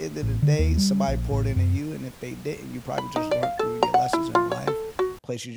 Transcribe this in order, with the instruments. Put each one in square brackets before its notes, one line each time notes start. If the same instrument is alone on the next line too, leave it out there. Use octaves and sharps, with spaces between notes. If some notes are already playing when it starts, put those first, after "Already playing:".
[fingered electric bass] A1
D3
D#2
G3
A#1
A1
F#2
[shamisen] B5
D#4
D5
F5
A4
A#5
F#5
E4
F4
C#5
A4
F#4